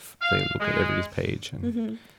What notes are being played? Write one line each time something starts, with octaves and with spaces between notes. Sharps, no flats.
F5
G#3